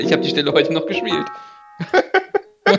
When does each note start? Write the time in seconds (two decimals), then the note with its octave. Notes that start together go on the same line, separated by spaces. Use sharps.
0.02 F#3 B3 E4 G4 A#4 F5
0.52 D#4 E4 A#4 B4 C#5 D5
0.92 F4 F#4 F5 A#5
1.10 G#5 C#6 D#6 E6 G6 A#6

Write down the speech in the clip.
Ich habe die Stelle heute noch gespielt.